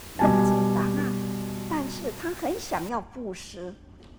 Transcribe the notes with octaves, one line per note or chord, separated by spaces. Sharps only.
B2 G3 G#5 A5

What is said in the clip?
落钱当啊！但是他很想要布施，